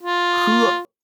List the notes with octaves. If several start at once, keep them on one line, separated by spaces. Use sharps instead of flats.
F4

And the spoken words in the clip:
喝